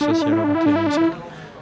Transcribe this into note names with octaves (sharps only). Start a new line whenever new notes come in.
D4
E4
D4
E4
D4
E4
D4
E4
D4
E4